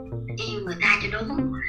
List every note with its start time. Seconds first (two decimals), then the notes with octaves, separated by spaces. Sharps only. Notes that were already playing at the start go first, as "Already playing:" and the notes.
Already playing: C4
0.12 A#2
0.29 A#2
0.48 A#2
0.67 F3
0.84 A3
1.02 C2
1.21 A3
1.30 C#4
1.38 C#2 C4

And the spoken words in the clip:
yêu người ta cho đúng